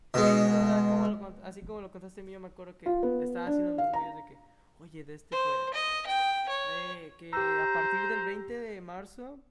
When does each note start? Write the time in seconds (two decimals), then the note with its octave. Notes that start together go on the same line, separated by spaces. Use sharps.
0.14 B2 G#3
2.86 F4
3.03 B3
3.47 D4
3.78 F5
3.93 A#5
5.32 C5
5.74 D#5
6.06 G5
6.49 C#5
7.33 G4 C5 A#5 E6